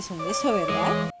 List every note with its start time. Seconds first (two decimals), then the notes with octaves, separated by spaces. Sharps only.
0.19 C#5 D5
0.69 E2 G#3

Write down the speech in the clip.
es un beso, verdad?